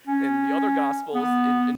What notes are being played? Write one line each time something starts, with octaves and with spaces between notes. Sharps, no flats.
C#4
B3